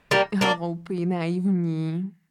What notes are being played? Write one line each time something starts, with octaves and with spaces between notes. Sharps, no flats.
G3 A#3
A#3 D4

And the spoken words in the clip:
Hloupý, naivní.